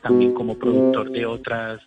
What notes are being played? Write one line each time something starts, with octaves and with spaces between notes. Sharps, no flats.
B2
B2
C3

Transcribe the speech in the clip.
también como productor de otras,